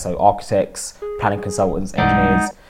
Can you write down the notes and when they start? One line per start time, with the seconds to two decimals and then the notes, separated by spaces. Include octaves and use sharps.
1.02 G#4
1.98 B1 E3 G#3 D#4 D5 F#5